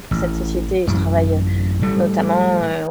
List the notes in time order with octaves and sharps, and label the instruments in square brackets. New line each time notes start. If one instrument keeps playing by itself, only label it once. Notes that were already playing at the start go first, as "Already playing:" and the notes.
[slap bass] A1
A1 F#2 E3
A2 G3 A3